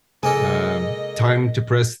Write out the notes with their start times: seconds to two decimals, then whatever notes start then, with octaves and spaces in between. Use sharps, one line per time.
0.23 C3 G#3 A#3 A4 D#5 G#5